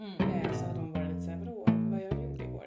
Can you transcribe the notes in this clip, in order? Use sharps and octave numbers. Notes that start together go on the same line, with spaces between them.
D1 C2 C3 F#3
G#1 B2
F2
A2 E3 A3
C#2
B1